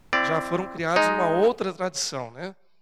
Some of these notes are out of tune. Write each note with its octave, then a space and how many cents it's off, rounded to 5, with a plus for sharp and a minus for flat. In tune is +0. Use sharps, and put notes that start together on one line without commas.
C4 +0 E4 +35 D5 +0
G#3 +5 D#4 +0